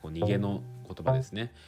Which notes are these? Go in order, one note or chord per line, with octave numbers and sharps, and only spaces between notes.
G#2
B2
C3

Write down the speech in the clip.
こう逃げの言葉ですね。